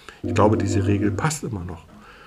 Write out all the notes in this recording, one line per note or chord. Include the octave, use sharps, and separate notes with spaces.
G2 B3 D4 D#4 F4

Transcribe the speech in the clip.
ich glaube, diese Regel passt immer noch.